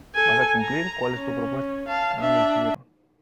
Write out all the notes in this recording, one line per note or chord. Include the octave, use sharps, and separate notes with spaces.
A4 G#5
A#5
C#4
F5 A5
D4 E5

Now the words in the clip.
¿vas a cumplir? ¿Cuál es tu propuesta? No lo hicieron.